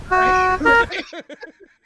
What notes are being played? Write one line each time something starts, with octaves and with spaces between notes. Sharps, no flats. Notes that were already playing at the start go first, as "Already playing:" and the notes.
F#4
A#4